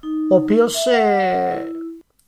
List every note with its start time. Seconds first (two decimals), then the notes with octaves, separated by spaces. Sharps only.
0.03 D#4
0.74 E5
0.92 F#5
1.52 E4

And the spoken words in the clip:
ο οποίος ε,